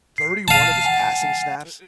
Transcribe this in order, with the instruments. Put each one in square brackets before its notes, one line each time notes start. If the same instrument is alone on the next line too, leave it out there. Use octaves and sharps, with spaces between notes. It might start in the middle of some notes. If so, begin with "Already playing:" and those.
[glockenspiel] C7
[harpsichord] F5 A5 [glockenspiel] A6 D#7
[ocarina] F#5 [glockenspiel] G#5